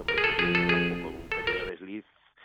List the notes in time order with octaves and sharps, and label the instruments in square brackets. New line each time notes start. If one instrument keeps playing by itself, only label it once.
[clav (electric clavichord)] A#4
G#4
A4
[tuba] F2 [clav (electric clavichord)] G#4
[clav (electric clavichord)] A4
G#4
A4
A#4